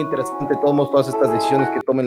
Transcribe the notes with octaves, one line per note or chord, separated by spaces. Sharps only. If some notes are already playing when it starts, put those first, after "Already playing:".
Already playing: E4 B4 C#5
F#3
C#4
G#3
G#3
E4
E4 A4
G#3 G#4
G#4
C#4
F#4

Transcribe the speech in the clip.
interesante todos, todas estas decisiones que tomen